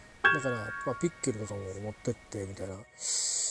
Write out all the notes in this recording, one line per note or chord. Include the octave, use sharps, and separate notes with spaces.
C#6 F6 G6 G#6 E7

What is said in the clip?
だから、まあ、ピッケルとかも持ってってみたいな。